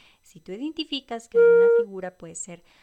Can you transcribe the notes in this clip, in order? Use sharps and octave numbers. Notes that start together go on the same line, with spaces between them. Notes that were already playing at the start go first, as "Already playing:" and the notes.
A#4